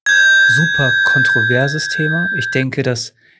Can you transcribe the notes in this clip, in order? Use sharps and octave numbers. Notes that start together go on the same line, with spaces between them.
G6 G#6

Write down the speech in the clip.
super kontroverses Thema. Ich denke, dass